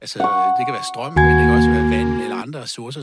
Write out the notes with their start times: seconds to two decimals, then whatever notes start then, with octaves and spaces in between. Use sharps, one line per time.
0.20 F#5 C#6
1.16 D#2 A#3 F#4 G#5 G#6